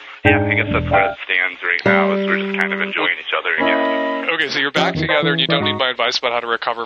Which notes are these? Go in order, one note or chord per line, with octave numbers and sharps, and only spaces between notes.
G#2 D4 G#4 G5 G6
E1 D4
D5 E5 F5 G5 F6 D7
G3
A#3 C#4 E4 D#5 B5
F3 C#4 G4 D#5 E5
E2 D#3 E3
C5 D5 D#5 G5 A5
E3
E3 D5 D#5 F5 F6
G#2 F#4 D#5 A#5 C#6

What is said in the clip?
yeah, I guess that's where it stands right now, is we're just kind of enjoying each other again. Okay, so you're back together, and you don't need my advice about how to recover